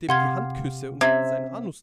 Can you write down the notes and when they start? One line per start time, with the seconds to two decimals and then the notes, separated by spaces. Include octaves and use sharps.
0.09 C3 G4 F5 F#5 C6 G#6
1.01 C3 C4 C#4 E5 G#6